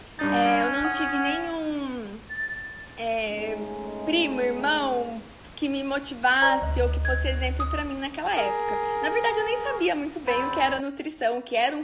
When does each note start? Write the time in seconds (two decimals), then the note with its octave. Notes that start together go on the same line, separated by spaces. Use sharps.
0.19 G2 D4 D#4 A6
0.44 C#4
0.84 F#5 D#6
2.29 A6
3.28 G#3 A3 B3 C#4 D#4 G#4
6.42 C5 D5 A#5
6.62 D2 D#5 F#6
7.05 G#6
7.60 D#6
8.36 G#4 A#4
10.27 E2 C4 B5 G6 A6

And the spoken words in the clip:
é, eu não tive nenhum é, primo, irmão, que me motivasse ou que fosse exemplo para mim naquela época. Na verdade, eu nem sabia muito bem o que era nutrição, o que era um